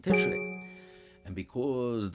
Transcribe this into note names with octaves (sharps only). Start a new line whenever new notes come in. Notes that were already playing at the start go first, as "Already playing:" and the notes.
F#3 G#4 D7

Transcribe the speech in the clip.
Tishrei. And because